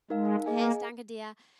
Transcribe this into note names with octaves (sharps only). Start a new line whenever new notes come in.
G#3 D#4 A#4 F5
A#3 G#4 D#5 G#5